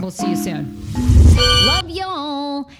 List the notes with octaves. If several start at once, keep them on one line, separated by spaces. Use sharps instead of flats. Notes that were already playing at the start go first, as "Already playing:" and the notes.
G#3 D4 E4
B3
B4 D6 F#6 G6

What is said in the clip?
We'll see you soon. Love y'all.